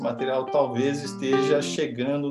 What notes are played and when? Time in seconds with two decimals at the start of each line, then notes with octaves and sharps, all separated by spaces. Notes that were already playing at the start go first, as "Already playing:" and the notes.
Already playing: A#3
0.19 G4
0.48 G4
0.76 A#2
1.04 G3
1.32 C3 G4
1.61 F3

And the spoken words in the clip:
material talvez esteja chegando